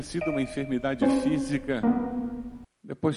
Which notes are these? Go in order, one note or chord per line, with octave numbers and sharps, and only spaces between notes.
D#5 D7
C4 C#4 C5
A#3 B3